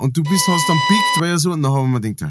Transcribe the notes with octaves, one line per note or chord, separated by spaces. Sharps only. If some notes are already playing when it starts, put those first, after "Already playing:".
B5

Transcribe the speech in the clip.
Und du bist, hast dann pickt, weil ja so, und dann haben wir gedacht, ja,